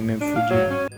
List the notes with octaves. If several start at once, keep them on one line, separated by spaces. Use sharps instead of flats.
D4
F5
F#3
C#4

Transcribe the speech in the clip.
mesmo fudido.